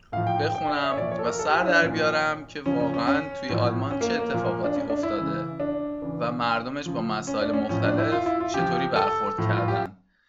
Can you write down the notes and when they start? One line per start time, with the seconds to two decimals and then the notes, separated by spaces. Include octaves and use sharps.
0.12 A2 F3 F5
0.27 G5
0.41 G5
0.55 G5
0.69 D5
0.83 E5
0.92 C#5
0.97 A#2 F3 D5
1.12 C#5
1.19 A4
1.26 A#4
1.39 A4
1.49 G4
1.54 F4
1.61 E4
1.67 D4
1.81 A#2 F3 C#4
2.66 C#3 F3 C#4
2.80 C#4
2.94 C#4
3.07 C#4
3.49 A2 F3
3.91 C#4
4.01 A#3
4.19 A#3
4.34 A#2 F3
4.64 D4
4.76 C#4
4.90 D4
5.03 E4
5.18 C#3 E3
5.60 D4
6.02 C#3 E3
6.86 C#3 F3
7.27 C#4
7.41 D4
7.53 C#4
7.69 A2 F3 C#4
7.84 D4
7.98 E4
8.12 F4
8.26 E4
8.40 F4
8.54 C#3 F3 G4
8.96 A4
9.38 A2 F3
9.57 F4
9.68 G4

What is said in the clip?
بخونم و سر در بیارم که واقعا توی آلمان چه اتفاقاتی افتاده و مردمش با مسائل مختلف چطوری برخورد کردن